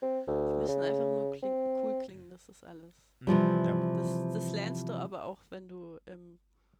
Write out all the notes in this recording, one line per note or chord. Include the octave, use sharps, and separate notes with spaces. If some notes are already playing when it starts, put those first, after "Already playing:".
C4
D2
C#3
C4
C3 E3 F3 G3